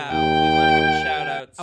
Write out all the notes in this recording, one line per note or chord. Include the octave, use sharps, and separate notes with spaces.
D#2 G5